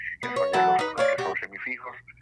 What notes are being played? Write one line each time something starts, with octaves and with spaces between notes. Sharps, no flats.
B3
C#5
E3 F#3 A4 F#5
D#4 B4
F4 C#5 D5
F#4 G4